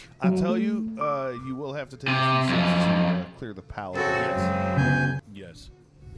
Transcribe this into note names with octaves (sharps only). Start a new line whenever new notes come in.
F#3
A3
D6
C3
F2 F#3
C#3 C4 F#4 A4
F#2 G#3
D2 C#3 B3 G#5 G6